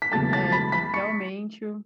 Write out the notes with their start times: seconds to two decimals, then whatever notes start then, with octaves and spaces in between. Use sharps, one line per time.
0.02 B6
0.12 E1 E2 C#3 F#3 A3 A5 A6
0.32 A5 A6
0.52 B5 B6
0.72 B5 B6
0.94 C#6 C#7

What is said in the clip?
Certo, realmente